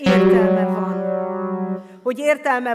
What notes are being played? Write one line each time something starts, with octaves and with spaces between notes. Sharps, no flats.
F#3 G3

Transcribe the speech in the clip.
értelme van. Hogy értelme